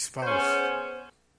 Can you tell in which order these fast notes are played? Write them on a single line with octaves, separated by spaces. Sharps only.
C5 C#4 G#4 B3